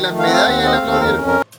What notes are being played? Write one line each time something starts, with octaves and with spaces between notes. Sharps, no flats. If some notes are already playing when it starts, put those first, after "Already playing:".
Already playing: D#3
A3
F5
C4 F#5
F5
D#2 F#5
C4 D#5
F5
D#2
A4
F2 A#4
C#4
A#4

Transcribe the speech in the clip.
las medallas y le aplaudieron.